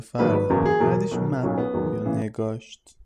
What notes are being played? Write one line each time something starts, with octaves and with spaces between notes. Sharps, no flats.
A#1 G#2 D#3 F#3 B4
B4
F#1 E2 C#3 F#3 A#4
G#4
E2 B2 F#3 A#4
B1 B2 F#3
B1 A#2 F#3 C#4
B3
E1 E2 D#3 F#3
C#3 E3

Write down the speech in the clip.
فردن. بعدش map. یا نگاشت.